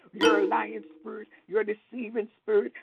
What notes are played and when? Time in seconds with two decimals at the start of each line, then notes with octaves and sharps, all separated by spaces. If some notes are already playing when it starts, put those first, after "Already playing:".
0.21 D#4 E4 A#4 B4 A5